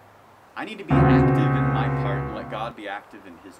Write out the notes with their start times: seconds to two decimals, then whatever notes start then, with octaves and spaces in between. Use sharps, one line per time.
0.90 C#2 B2 C4